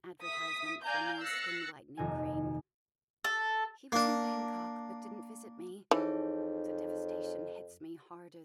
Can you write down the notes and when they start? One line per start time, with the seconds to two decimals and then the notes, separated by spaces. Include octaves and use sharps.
0.22 E5 D#6 B6
0.82 D5 F5 G#5 A#5 G6
1.20 E6 F#6 A6 A#6 C7 C#7
1.97 D#1 F2 C3 D#4 A4 G#5
3.24 A4
3.92 A#3 D4
5.91 F2 E3 D#4 G#4 C#5